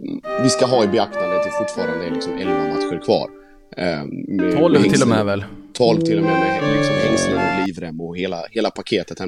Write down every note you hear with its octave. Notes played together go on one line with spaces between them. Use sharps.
G4 D#5
G#3 F4
D5 A5
A#3 B4
C4 A4
D4 G4
D#4
D3 G3 G#3
E3
C5 G5
D3 C#5 D5
F#1
F5 A5